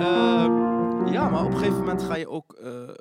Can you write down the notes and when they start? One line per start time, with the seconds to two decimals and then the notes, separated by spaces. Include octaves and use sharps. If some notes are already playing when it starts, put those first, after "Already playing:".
Already playing: F3 F4
0.15 A#3
0.37 F3
0.57 F4
0.78 F3
0.99 F#3
1.21 C2
1.42 C3
1.64 C2
1.85 F#3